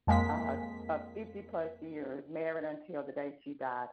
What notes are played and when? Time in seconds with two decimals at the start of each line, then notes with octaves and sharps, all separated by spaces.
0.07 F2 G#3 A#3 B6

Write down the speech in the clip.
uh, of 50 plus years married until the day she died.